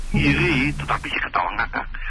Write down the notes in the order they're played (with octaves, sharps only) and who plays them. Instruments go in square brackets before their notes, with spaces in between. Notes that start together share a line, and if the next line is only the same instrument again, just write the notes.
[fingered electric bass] C#2 D3 G#3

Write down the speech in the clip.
iri, tetapi sih ketawa ngakak.